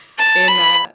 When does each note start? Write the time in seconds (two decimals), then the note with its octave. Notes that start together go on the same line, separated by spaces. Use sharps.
0.18 A5
0.48 B5